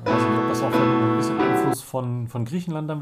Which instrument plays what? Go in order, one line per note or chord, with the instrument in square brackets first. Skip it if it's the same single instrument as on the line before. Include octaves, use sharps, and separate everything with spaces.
[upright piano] B2 A3 E4 B4
B2 A3 E4 B4
D3 F#3 B3 E4 G4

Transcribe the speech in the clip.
Weiß ich nicht, ob das auch vielleicht noch ein bisschen Einfluss von, von Griechenland dann